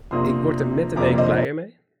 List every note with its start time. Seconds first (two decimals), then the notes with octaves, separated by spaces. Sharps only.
0.11 F2 C3 F3 A#3 D4 C6 D#6
0.96 F2 C3 F3 A#3 D4 A#5 D6
1.18 C5 D#5